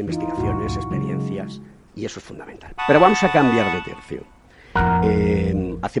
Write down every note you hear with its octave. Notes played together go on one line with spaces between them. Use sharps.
E3 D#4 F4
C#2 F#2 A2 F#4
C#3 F#3 G#3
F#5 A5 B5 C#6 D#6
A1 F2 E4 A#4 F#5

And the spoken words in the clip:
investigaciones, experiencias, y eso es fundamental. Pero vamos a cambiar de tercio. Eh, hace